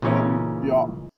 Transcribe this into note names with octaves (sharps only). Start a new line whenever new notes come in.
A#2 C#3 E3 C#4 D#4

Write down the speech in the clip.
En ja,